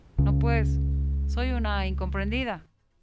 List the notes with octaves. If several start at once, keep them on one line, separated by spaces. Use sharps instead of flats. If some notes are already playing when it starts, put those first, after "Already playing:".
C#2 C#3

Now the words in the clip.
No pues, soy una incomprendida.